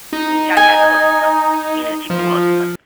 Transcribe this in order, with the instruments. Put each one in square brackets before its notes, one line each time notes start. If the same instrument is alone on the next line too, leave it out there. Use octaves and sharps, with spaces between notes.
[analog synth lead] D#4
[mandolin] G#5
[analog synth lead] F3